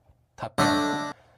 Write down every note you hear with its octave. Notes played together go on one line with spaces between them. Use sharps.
D3 A3 D4 D#5